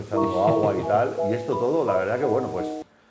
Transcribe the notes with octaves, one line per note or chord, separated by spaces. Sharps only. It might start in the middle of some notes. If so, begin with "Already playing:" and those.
E4 A#4 E5 A#5 C#6
E4 A#4 E5 A#5 C#6
B4 E5 G#5
B4 E5 G#5
B4 E5 B5
B4 E5 B5
D#4 A#4 D#5 F#5
D#4 A#4 D#5 F#5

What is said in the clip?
Echando agua y tal. Y esto todo, la verdad que, bueno, pues